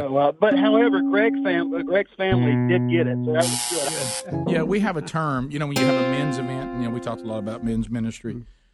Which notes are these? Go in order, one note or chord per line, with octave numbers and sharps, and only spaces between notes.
C#4
B2
C5
F#2 C#3 E3 E4 G#5
E3 F#3 G3 A#3 C4
C4 F4 C5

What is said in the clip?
So, uh, but however, Greg fam- uh, Greg's family did get it, so that was good. Yeah, we have a term. You know, when you have a men's event, you know, we talked a lot about men's ministry,